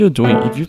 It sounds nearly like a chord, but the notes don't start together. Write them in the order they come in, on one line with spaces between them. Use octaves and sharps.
B3 B2 A3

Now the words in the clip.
you're doing if you've